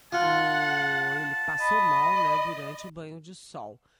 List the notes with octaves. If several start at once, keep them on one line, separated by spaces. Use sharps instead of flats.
F4 F#5 A5
D#5 B5